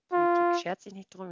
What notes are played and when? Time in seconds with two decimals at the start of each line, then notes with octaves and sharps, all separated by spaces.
0.13 F4